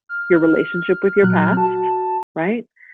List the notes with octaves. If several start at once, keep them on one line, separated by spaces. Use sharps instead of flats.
F6
A#2 F#3 F#6
F#4 A5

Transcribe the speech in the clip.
your relationship with your past, right?